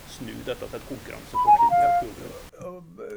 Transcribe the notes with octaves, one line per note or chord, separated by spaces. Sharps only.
B5
G#5
A#5
F5